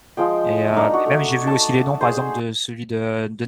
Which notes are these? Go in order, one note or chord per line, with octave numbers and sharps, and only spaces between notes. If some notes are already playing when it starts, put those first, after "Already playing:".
F3 G#3 G5
D4 D#4 A#4
F#4
A3
A5
G#4 C5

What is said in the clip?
Euh, et, même j'ai vu aussi les noms, par exemple, de celui de,